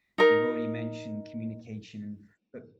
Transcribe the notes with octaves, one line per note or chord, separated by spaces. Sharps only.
D#4 A#4